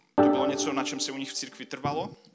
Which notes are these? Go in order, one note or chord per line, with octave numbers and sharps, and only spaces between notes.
D4 G4 A4